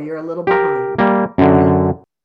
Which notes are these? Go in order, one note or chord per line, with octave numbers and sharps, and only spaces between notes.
G4 A#4
G3 A#3
F#2 D3